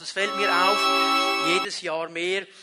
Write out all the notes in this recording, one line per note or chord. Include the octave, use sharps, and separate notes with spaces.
C#4 E4 G4 C#6 E6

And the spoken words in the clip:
Es fällt mir auf, jedes Jahr mehr,